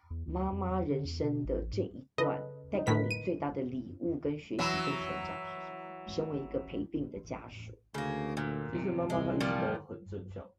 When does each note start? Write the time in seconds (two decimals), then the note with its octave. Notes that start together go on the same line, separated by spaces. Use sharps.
0.10 E2
0.28 D2
0.52 F2
0.71 E2
0.90 D3
1.05 E2
1.23 B2
1.45 A1
1.73 G#2
2.18 C#3 A4 B4 D#5
2.75 D#4
2.87 A2 D3 A#4 B4 B6
3.11 D#7
4.59 E3 F#3
7.94 D2 C#3 A#3
8.37 A#2 D3
8.73 E2 C3 D#3
9.10 C2 G#3
9.41 A#2 F3 G3